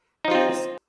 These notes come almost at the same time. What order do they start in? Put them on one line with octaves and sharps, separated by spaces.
D#4 F3 F4 C4